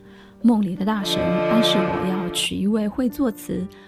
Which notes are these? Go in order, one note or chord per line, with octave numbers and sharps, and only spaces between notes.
D3 F3 D#5